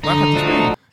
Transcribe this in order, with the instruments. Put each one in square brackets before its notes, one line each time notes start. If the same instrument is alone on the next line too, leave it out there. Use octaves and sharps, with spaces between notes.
[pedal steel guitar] D3 [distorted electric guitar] D#4
[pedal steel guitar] F3 A3 D4 F#4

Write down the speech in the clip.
Waar gaat hij spelen?